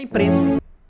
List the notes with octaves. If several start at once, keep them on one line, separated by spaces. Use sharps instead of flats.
F#2 A2 F3 A3 C#4